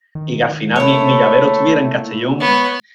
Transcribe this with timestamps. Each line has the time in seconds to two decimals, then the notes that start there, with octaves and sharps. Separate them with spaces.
0.15 D#3
0.76 A3 A#3 E4 C#5
2.40 B3 C#5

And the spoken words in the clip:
y que al final mi, mi, llavero estuviera en Castellón,